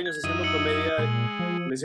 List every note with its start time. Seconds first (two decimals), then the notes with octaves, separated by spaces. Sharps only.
0.06 G#6
0.24 F#2 D#4 E4 D#6 D#7
0.43 E6 C#7 F#7
0.98 A#2 G#3
1.39 F3